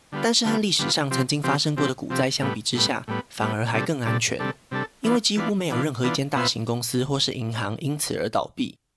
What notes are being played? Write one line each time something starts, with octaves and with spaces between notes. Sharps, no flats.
D3 G3 B3 F4
D3 G3 B3 F4
D3 G3 B3 F4
C3 F3 C4 G4
C3 F3 C4 G4
C3 F3 C4 G4
C3 F3 C4 G4
A2 G3 B3
A2 G3 B3
A2 G3 B3
A2 G3 B3
C3 G3 D4 A4
C3 G3 D4 A4
C3 G3 D4 A4
C3 G3 D4 A4
E3 B3 D4 F4
E3 B3 D4 F4
E3 B3 D4 F4
E3 B3 D4 F4
B2 B3 F4 C5 E5